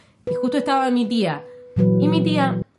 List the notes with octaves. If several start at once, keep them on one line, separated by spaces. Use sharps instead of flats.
B4
A#2 E3 F#3 B4